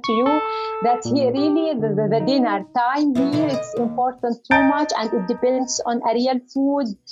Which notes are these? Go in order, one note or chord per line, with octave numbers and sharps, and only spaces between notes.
C#6
A4
A#2
G4
D3
D#4
F#3 B3 E4
D3 E3 E4
D#5
D#2
D#5 A5 A#5 G6 A6 D7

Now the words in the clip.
to you that here really the, the, the dinner time here it's important too much and it depends on a real food